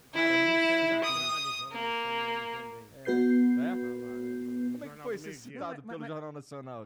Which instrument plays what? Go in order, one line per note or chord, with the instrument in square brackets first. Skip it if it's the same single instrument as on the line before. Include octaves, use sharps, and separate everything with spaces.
[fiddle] E4
D#6
A#3
[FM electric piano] B3 F#4 B4 G6 C7